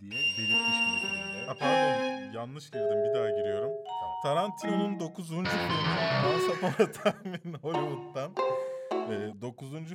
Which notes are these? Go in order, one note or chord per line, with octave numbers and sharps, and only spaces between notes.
F7
A#3
G3
C4 G#5
G4 G#4 E5
F#5 A#5
F#3 G#3 E4 D#5
F2
G#2 C6
E2
A#4 E5
C2
F#4
F4 F#5 A#5
G4 C5
A3 E4 F#4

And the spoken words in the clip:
diye belirtmiş bir de filmde. Ha, pardon yanlış girdim bir daha giriyorum. Tamam. Tarantino'nun 9. filmi Once Upon a Time in Hollywood'dan 9.